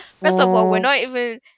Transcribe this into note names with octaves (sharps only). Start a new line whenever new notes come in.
F#3